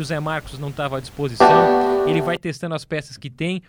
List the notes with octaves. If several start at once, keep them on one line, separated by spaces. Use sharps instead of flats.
A3 B3 D4 F#4 G4